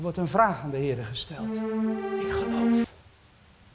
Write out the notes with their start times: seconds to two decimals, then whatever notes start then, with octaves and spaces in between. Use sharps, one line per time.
1.37 A3
1.84 G4
2.35 A#3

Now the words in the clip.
wordt een vraag aan de Heer gesteld. Ik geloof.